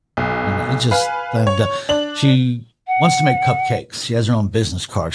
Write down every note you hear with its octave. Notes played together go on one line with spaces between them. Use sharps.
B1
B4 F5 G#5
C#5
D4 F#7
F#5